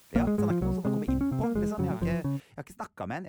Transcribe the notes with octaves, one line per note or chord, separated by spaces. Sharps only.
A#1 A#3
G#3
G#2 G#3
F3
C2 F#3
C3 G#3
C2 C4
C#4
C3 C4
A#3
F#1 G#3
F2 C#3 F#3
F#1 F3
C#3